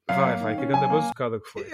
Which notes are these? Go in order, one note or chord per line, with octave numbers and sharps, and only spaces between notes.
F#2 F5
A#3
D#3
C#4
F#2 G#5
A#3